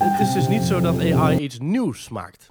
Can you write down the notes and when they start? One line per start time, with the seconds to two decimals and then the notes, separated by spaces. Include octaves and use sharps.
0.01 G3 G5
0.19 C3
0.38 C3
0.57 F2
0.75 F2
0.94 F2
1.13 C3